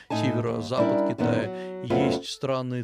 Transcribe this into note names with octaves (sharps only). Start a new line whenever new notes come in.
A2 D#4 G#5 A5
D#2
G3 C#4 D4 E4 A#4 D5
F#2 A#2 D#3 B3
F#3
F2 C#3 F#3 A3 B3 F4